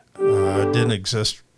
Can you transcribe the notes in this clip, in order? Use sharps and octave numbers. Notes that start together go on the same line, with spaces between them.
D3 B3 D4 G4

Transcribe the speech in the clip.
uh, didn't exist